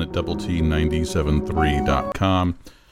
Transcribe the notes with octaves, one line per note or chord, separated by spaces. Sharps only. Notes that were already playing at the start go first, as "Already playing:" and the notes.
Already playing: F#3
E2
G#2
G#2
F#3
F#3
F#3
F#3
G#2
F#3
G#2 F#4 F#5
G#2
C#5 C#6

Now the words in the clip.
at double T 973.com.